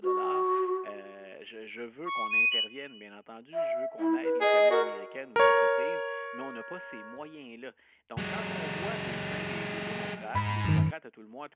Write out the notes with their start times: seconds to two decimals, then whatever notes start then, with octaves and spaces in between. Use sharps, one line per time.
0.03 F#4
2.06 C#6
2.31 D#7
2.51 F#7
3.53 E5
3.99 E4
4.23 B4
4.41 G#4 D#5
4.71 F#4 A#4
5.36 A#4 C#5
8.17 F#3 G#3
10.35 G#2 B5
10.64 F#2 D#3